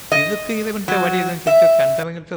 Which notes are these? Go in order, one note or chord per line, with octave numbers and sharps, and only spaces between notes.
D#5
F#3
E5